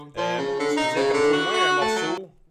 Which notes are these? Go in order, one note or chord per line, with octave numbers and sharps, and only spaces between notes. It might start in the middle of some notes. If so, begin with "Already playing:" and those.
F3
C#3
D3
D#4
C#3
D3
F#4
F#4
A3
F#3